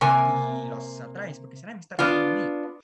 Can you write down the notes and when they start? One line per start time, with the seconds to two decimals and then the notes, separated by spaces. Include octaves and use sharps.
0.01 C3 A#3 G#5
1.99 B3 D4 F4